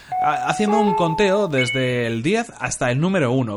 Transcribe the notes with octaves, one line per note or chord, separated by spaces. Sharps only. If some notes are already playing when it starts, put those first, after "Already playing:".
F#5
G#4 G#5
A5
C#7 F#7